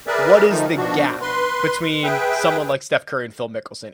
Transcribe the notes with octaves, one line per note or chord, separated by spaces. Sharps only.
G#4 A#4 B4 D5 E5
D#3 F3 A3 D#4
B2 F3 D4 F#4
B4 C6
G#4 B4 E5 G5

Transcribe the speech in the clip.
What is the gap? between someone like Steph Curry and Phil Mickelson.